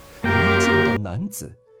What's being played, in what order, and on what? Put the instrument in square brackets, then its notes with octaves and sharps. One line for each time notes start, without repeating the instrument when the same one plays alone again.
[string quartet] F#2 [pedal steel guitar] A#3 G5 [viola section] F4 G4 [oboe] A#4